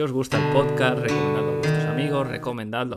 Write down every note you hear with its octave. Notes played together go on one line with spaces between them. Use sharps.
B2 D3
D3 B3 F#4
D#3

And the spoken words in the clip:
os gusta el podcast, recomendadlo a vuestros amigos, recomendadlo